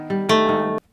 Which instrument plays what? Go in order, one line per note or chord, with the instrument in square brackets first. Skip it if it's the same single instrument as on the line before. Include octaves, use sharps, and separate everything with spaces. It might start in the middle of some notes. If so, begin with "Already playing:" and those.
Already playing: [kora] D#3 B3
G3
[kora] D#3 [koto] A3
[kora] D#3